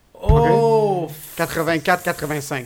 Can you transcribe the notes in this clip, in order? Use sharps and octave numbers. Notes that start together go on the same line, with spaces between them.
D3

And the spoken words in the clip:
Oh, 84, 85.